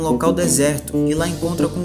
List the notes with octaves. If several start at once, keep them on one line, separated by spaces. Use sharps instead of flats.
B2
F#2
E2
D3
E3
D3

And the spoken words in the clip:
local deserto e lá encontra com